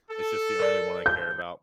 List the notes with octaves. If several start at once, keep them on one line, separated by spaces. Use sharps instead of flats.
A4
A#4 D5
G6